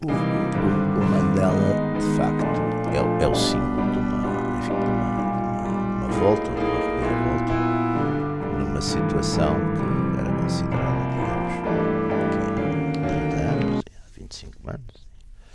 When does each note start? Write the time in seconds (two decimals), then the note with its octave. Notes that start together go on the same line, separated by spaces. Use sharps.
0.08 C3 E3 G3 A#3 D#4
0.54 G#1 G2 D3 G3 C4
1.01 G#1 G2 D3 G3 C4
1.47 G#2 D#3 G#3 B3 D#4
1.92 G#2 D#3 G#3 B3 D#4
2.39 A#2 F3 A3 D4
2.85 A#2 F3 A3 D4
3.32 B2 G3 B3 D4 G4
3.78 B2 G3 B3 D4 G4
4.23 A#2 G3 B3 D4 G4
4.70 A#2 G3 B3 D4 G4
5.16 B1 A#2 G3
5.63 B1 A#2 G3
6.09 A2 F#3 A#3 D#4 G#4
6.56 A2 F#3 A#3 D#4 G#4
7.01 A#2 F#3 B3 E4
7.47 A#2 F#3 B3 E4
7.93 G2 D3 G3
8.40 G2 D3 G3
8.86 G#1 G2 E3 A3
9.32 G#1 G2 E3 A3
9.78 F2 C3 E3 G3
10.25 F2 C3 E3 G3
10.72 C2 C3 F3 A#3
11.17 C2 C3 F3 A#3
11.63 G2 E3 A3 D4 G4
12.09 G2 E3 A3 D4 G4
12.56 D#2 D3 F#3 A#3 C#4
13.02 D#2 D3 F#3 A#3 C#4
13.48 B2 G#3 C#4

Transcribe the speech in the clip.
O, o, o Mandela, de facto, é, é, o símbolo de uma, enfim, de uma, de uma, de uma volta ou de uma reviravolta numa situação que era considerada, digamos, aqui há 30 anos, há 25 anos,